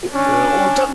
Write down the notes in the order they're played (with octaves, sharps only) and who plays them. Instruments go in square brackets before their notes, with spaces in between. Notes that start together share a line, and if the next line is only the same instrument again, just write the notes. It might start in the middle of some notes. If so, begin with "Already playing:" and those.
[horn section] C#4 D4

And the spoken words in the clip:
e, ortak